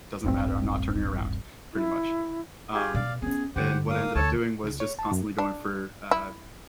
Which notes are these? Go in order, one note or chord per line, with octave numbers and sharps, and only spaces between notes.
D#1 A1 G2 C4
E4
F4 G4 G#4
B2 D5 F5
B3 C#4 G#4
G2 D3 G4 C5 F#5
A#3 F5 D#6
D2 A4 C#5 A5
C#2
C#5
A5
F#2
D4
E4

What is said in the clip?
Doesn't matter. I'm not turning around, pretty much. Um, and what I ended up doing was just constantly going for uh,